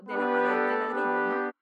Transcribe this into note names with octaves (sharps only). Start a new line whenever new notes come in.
B3 D4 G4 B4
A4
B3 D4 G4 B4